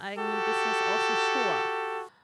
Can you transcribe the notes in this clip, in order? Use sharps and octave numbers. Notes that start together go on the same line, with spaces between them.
F#4 G4 A4